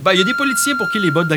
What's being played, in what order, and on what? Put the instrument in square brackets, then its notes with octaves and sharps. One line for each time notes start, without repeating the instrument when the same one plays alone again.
[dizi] F6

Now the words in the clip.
ben, il y a des politiciens pour qui les bottes de